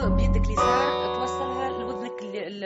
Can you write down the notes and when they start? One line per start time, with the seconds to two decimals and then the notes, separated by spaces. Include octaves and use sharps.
0.01 F1 F#3 C#4 C6
0.57 E2 F#3 D4 B4 D6 D#6